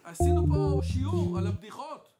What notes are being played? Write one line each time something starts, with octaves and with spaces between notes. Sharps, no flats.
E2 F4
D3
G4
E2
G2
F3
G2